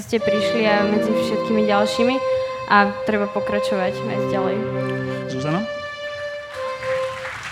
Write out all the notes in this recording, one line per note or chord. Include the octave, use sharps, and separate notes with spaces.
E3 G3 A#3 D5
D5
C5
C5
C3 G3 C4
D5
C5
D5
C5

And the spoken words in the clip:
ste prišli a medzi všetkými ďalšími a treba pokračovať aj ďalej. Zuzana?